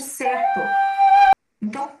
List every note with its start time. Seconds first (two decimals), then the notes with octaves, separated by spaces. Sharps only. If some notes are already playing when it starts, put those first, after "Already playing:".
0.25 G5
0.34 F5
0.44 G5